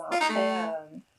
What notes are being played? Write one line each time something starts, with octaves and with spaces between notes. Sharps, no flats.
F4
D#4
A3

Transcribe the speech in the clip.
Hein. Après, euh,